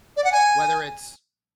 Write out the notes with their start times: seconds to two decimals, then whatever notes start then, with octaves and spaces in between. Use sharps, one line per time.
0.17 D5
0.24 F#5
0.32 G#5